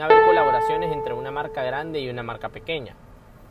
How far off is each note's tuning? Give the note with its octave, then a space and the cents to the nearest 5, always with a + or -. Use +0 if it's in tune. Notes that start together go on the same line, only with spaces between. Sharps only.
A4 +0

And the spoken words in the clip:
haber colaboraciones entre una marca grande y una marca pequeña.